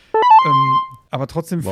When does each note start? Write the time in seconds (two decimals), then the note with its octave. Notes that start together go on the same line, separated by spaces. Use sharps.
0.14 A4
0.22 B5
0.31 A5
0.39 C6